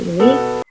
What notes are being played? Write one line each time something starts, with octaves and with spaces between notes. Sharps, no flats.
B2 B3 A4